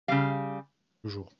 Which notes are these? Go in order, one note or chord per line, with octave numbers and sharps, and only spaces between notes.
C#3 G3 F5